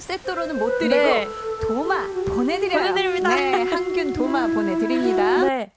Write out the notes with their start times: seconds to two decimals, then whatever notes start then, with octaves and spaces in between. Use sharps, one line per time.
0.25 C5
0.64 B4
1.04 A4
1.84 G4
2.14 F#4
2.24 G4
2.64 F#4
4.15 D#4
4.23 E4
5.02 F#4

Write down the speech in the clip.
세또로는 못 드리고 네. 도마 보내드려요. 보내드립니다. 네, 항균 도마 보내드립니다. 네.